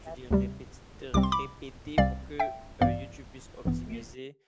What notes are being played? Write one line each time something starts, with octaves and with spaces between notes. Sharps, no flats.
D2 C3 G3
C2 C3 G3 C4 D6
C6
B5 D6
C2 C3 G3 C4 D5 F5
E5 G5
A1 G2 E3 B3 D5 F5
A1 G2 E3 B3